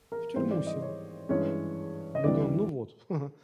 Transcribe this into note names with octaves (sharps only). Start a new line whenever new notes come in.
A#4
G#2 E3 G3 C4 C5
D5
D#5
C#5
G2 E3 G#3 C#4 C#5
D#5
D2 C3 E3 G3 D5